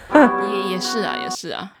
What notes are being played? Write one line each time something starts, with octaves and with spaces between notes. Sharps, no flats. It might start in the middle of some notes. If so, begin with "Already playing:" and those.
F#3 G3 B3 E4
C#3
F#4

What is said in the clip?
也也是啊，也是啊。